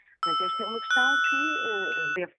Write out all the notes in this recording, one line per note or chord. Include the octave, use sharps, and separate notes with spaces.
E6
F#6
E7
E7